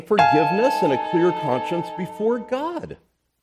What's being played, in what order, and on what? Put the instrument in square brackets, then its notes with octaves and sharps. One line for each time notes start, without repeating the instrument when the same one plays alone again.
[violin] D#4 A4 [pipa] F5 [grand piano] G#5 [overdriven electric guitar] A5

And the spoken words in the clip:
forgiveness and a clear conscience before God.